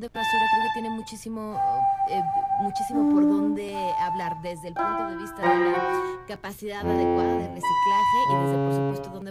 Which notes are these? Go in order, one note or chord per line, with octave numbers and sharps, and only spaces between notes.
A5
G5
D4
A5
E4 G5
F3 G5 A#5
F#4
F2
B5
C#3